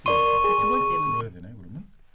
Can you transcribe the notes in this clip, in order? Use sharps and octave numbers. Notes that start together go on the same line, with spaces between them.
A#4 D5 C6 C#6 D#7
G#4